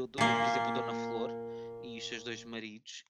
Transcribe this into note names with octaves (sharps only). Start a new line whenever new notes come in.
A#2 A#3